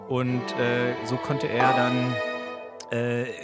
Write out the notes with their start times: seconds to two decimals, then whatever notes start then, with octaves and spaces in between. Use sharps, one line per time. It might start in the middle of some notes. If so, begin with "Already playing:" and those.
0.24 G3 E4 F#4 A4
1.60 B3 G4 D#5